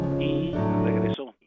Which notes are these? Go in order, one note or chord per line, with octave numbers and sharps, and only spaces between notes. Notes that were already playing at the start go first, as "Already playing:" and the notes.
Already playing: D2 C#3 F3 G#3 C#4
A2 F#3 A3 D4